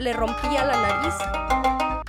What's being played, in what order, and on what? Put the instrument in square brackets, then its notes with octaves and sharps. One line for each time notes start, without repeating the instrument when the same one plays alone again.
[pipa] D4
G#4
D4
G3
G#4
G3
G3
G3
D#4
C4
C4
D#4